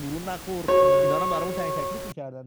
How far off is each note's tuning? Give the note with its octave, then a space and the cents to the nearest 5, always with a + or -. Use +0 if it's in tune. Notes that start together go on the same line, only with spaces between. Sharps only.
F#4 +10 C#5 -25